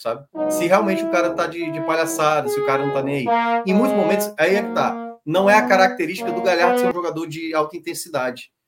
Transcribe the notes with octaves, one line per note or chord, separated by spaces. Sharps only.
C#2 B2 F#3 D#4
E4
D#2 C#3 E3
E4
D#2 D#3 F#3
G#4
E2 B2 F#3
A#3
F#2 C#3 F#3 G#3
G#2 F#3 A#3
D#2 C#3 E3 B3
C#2 B2 F#3 A#3
B3